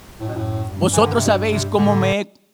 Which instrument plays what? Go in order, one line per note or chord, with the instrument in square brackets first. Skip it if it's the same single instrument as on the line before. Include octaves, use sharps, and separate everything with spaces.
[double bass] F#2 [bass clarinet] A2
[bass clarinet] B2
A2
[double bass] G2
[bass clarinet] E3
D3
C3
B2
C3
[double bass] A2 [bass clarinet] D3